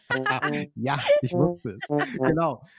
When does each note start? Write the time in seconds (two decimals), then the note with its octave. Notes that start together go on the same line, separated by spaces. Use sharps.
0.13 C3
0.43 D3
1.32 F3
1.90 D3
2.20 C3